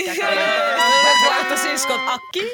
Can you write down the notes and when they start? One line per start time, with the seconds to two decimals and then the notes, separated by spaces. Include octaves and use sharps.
0.21 G4
0.79 B5
1.30 F#4
1.83 C6